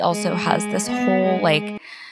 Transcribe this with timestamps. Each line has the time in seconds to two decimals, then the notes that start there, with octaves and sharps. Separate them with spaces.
0.11 G#3
0.87 B3
1.24 G#3